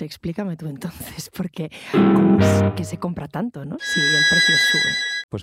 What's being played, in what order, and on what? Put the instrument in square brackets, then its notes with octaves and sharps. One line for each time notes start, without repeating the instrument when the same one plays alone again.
[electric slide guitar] G3 A3 C4 E4 F#4 G#4
G2 G4 A#4 D#5
[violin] G#6 B6